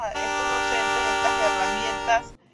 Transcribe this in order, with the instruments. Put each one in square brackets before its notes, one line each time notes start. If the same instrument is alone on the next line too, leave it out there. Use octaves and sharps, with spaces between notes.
[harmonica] D4 G4 A#4